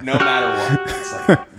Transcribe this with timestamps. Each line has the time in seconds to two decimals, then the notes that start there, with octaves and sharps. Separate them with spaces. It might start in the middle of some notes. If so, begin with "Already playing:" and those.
0.20 F#4 G4 F#5 F6